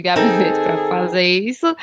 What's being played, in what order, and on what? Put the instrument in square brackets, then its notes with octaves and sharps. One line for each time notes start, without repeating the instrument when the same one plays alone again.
[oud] D#3 [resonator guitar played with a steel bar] C4 D#4 [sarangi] G#4 [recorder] A4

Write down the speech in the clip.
gabinete para fazer isso,